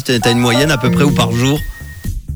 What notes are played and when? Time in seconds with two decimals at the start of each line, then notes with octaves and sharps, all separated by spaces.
0.22 F#5 G5 B5 D#6
0.54 D5 D#5 A5 D6 F6
0.84 F3 A#4
1.35 A#6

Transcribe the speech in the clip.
T'as une moyenne à peu près ou par jour?